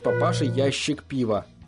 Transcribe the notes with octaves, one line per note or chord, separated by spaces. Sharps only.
A#2 F3 B4